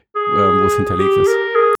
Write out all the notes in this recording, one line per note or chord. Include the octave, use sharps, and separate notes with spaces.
G#4
G4
A#4
G#4